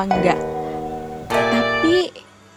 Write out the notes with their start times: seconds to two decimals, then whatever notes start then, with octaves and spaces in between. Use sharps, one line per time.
0.11 D#2 B4 F#5
1.30 A#2 G4 A4 D5 E5 G#5